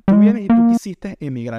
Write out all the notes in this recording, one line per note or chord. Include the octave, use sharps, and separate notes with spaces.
G3
G#3
A#3